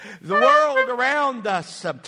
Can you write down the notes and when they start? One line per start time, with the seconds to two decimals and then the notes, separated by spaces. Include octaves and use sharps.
0.33 D5
0.41 D#5
0.49 D5
0.76 C5